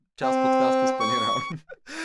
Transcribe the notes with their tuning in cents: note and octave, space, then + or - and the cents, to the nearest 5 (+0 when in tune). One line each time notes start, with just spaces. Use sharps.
C4 +0
C#6 +20